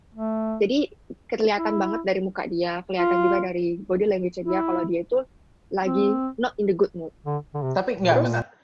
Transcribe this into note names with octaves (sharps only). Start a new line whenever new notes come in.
A3
E4
F4
E4
C4
D3
D3
C3
A#2